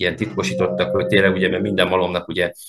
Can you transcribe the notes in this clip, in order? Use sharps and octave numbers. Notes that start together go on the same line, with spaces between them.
C3
F#3
F#3 C5
F5
C#3 D#5
F5
C#3 C5
F#3
F#3 A#4
C#3 D#4
F4
C#3 C#5